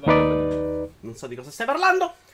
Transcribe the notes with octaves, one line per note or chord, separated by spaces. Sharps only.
D#2 D#4 B4 D5